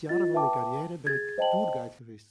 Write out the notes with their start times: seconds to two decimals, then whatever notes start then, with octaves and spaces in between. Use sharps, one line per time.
0.09 F4 D#5 A6
0.34 B4 E5 G5 A5 D6
1.06 G#4 G#6 A6
1.38 C5 D#5 G5 A5 F#7